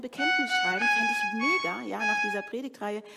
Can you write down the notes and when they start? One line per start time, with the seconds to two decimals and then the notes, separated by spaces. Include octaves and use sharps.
0.19 F#5
0.50 F#5
0.80 G#5
1.41 C#6
2.01 G#5